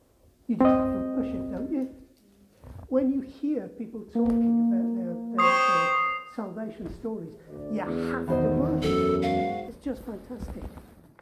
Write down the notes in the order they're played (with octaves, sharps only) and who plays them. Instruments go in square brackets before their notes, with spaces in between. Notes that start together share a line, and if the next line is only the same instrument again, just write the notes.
[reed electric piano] C4 D#5
[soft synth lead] A#3
[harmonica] C4 C#5 [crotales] D#6 C7
[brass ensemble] D2 D5
[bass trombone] E2
[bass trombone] B1 [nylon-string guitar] E2 C5 D#5 [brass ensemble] D#3
[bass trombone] F#2 [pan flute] A4
[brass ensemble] G#2 F#4 [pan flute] F5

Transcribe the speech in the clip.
you just have to worship, don't you? When you hear people talking about their, their, their salvation stories, you have to worship. It's just fantastic.